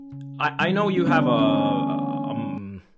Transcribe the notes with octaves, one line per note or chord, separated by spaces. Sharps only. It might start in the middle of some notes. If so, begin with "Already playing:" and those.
Already playing: C#4
C#3
E3 G3
C#4
D3 B3 D4
C#4
A3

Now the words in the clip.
I, I know you have a, um,